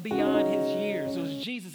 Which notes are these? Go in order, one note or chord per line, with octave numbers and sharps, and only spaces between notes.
C#3 G#3 F#4
D#4
C#4
D#4
C#3 G#3 C#4